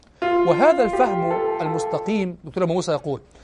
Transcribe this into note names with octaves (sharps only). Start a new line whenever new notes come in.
F4
G4
A4
A4